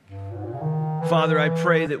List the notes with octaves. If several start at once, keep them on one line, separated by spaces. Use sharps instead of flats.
G2
A#2
G#2
A#2
C#3
D#3
E3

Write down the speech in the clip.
Father, I pray that